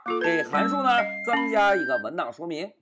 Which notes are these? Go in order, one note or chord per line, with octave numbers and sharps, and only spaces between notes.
A#3 F4 A4 D6
B4 A5 G#6
G3 C#4 E6
D#5 F5 C7
C#4 B5
G6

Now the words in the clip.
给函数呢增加一个文档说明。